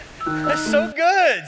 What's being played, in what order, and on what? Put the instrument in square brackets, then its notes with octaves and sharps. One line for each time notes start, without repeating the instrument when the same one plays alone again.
[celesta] E6
[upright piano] D#3 [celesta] F#6
[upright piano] D#4 [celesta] E6
[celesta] F#6
[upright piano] A3
[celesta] F#6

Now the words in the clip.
That's so good.